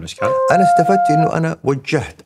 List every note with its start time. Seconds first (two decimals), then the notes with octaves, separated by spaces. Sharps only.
0.21 C5
0.52 F5
0.84 F5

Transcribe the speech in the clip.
الأشكال؟ أنا استفدت إنه أنا وجهت